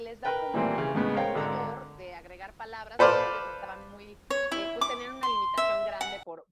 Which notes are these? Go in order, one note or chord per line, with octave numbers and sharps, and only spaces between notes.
A#4 B4 G5
A#2 E3 G3 A3 A#3 C4
C#3 E3
A2 C#3 G#3 B3
A#4 C5 C#5 F5 G5
G#1 D3 A4 A#5
A4 B4 C5 D5 F5
C#5
E4
D6
C6
E5
F#5